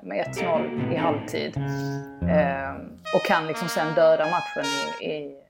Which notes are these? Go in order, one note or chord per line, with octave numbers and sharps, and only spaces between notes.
C2 E5
G4 A4 A#4 D5 D#5 F5
A#3 F#4
C#2 A2 C3 B3
C4 D4 D#4 A4
A2
C#3
F2
D#5
A#3
G#5
A#4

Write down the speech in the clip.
med 1-0 i halvtid. Uh, och kan liksom sen döda matchen i, i,